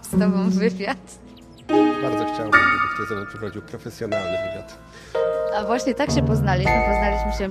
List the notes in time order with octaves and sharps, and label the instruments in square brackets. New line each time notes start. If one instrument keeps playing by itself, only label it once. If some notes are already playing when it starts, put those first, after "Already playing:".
[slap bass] F#3 G3
[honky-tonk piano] D#4 G#4
D6 D#6 F6 A6 A#6 C#7
[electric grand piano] E5
[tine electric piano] A#4 C5 D#5
D#2 C#3
A1 D#5 F#5 A5 C7 C#7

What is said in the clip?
z Tobą wywiad, Bardzo chciałbym, żeby ktoś ze mną przeprowadził profesjonalny wywiad. a właśnie tak się poznaliśmy. Poznaliśmy się